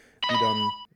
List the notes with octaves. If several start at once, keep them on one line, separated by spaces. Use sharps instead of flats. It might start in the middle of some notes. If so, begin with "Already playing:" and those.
B5
D#5
B5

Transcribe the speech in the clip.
die dann